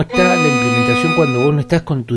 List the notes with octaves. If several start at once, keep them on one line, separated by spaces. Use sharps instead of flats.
B3 D#6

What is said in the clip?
está la implementación cuando vos no estás con tu